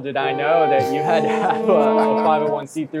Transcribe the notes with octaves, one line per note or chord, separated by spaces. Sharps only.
D#3 G4
A3
A3
D#4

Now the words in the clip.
did I know that you had to have a, a 501c3